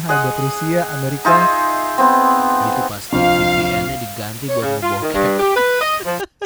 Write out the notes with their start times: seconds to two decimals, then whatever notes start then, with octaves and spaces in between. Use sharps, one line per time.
0.09 G#4 D#5 F#5
1.25 D#4 F4 G#4 E5
1.98 B3 C4
3.12 D1 C2 F2 D4 F5
4.49 C#5
4.62 C#3
4.83 F4
5.02 D#3
5.15 G2
5.40 G4
5.56 B4
5.81 D#5
6.05 F3